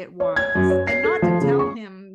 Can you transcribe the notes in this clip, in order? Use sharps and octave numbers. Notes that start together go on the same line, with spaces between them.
C#5
G#6
F#2
C#5
C7
A4
F3
C#3
C#6